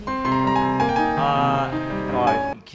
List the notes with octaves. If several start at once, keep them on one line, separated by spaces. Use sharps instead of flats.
C4 C6
C3 C6
A#5
G3 A#5
G#5
C3
A#3 G#5
G5
D#4 G#5
D#3
C3
C4
D#4
G3
G2
C#4 G#5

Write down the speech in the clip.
you for now? Uh, I,